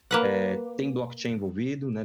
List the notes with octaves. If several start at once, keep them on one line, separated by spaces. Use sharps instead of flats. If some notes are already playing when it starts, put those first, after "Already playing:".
A#3 B4 F#5